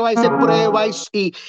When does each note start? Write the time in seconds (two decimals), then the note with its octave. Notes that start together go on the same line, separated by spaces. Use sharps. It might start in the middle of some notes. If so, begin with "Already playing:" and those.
0.16 A#3
0.23 F3
0.30 C#3
0.38 C#4
0.45 E3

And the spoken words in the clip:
vaya a hacer pruebas y,